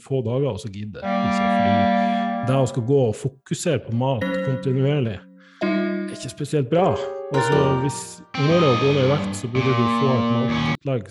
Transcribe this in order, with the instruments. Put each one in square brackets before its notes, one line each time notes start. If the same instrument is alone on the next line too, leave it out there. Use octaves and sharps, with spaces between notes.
[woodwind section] G3 A#3
[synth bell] F#3 C#4 C5 A#6
G3 D#4 F4 D#5 E5
[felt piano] G4 G#4 C#5
[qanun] A#4 G5 [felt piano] C6 F#6 A6
[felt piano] F2 A#2 [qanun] G4
[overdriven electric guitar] C4
G2 D#5
A#2
D#2 C#4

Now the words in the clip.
få dager, og så gidder jeg ikke. Fordi det å skal gå og fokusere på mat kontinuerlig er ikke spesielt bra. Altså, hvis målet er å gå ned i vekt, så burde du få et matopplegg